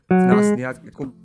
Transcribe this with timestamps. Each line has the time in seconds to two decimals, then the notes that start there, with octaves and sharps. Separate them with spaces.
0.11 F#3
0.32 G#3